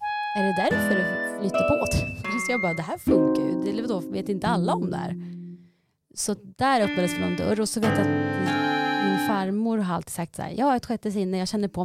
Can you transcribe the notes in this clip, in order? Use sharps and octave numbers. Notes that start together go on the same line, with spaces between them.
G#5
G#3 B3 D4 E4 A6
D5 E5 E7
F#3 C7
C4 D#4 F#4 C5
F3
D4
G#2 D3 E3 C4 D4
A3 F5 G5 G#5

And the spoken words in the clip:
är det därför det flyter på? alltså jag bara, det här funkar ju. Det, då vet inte alla om det här. Så där öppnades väl en dörr och så vet jag att min farmor har alltid sagt så här, jag har ett sjätte sinne, jag känner på